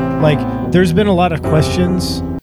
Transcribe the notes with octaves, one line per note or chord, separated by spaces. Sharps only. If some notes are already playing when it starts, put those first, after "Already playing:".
Already playing: A1 A2 C3 E3 C4
A1 A2 E3 B3
E2 B2 F#3
E2 B2 F#3
F#1 E2 C3 E3 C4
F#1 E2 C3 E3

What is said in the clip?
like there's been a lot of questions